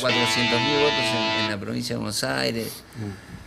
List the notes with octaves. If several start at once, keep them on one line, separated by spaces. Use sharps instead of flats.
E4 A4